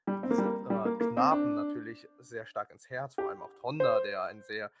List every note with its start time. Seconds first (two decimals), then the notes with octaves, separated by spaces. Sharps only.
0.07 G3
0.23 C4
0.31 A#3
0.38 G3
0.45 A#3
0.70 G3
0.85 A#3
1.01 A#3
1.17 C4
1.31 D4
3.18 G4
3.80 C5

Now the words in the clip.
diese äh, Knaben natürlich sehr stark ins Herz, vor allem auch Tonda, der ein sehr